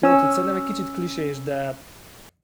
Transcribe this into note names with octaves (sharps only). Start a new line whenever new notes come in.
C#4 E6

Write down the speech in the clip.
Jó cucc. Szerintem egy kicsit klisés, de